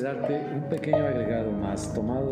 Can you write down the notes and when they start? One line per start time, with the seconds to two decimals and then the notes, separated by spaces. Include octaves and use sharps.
0.10 A#4
0.18 C#5
0.24 D#5
0.31 D#3 F#5
0.62 G#2 C#5
0.93 G#1 D#5
1.25 G#1
1.55 D#2
1.87 D#3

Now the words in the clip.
darte un pequeño agregado más, tomado